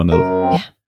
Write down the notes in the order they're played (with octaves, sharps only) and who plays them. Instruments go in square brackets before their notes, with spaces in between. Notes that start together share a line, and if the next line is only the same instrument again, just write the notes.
[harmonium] F#2 [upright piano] A#4
[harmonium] C4